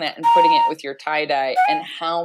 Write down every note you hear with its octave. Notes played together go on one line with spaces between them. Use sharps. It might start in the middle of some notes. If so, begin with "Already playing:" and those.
A#5
F#5
G#5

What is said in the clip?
that and putting it with your tie dye, and how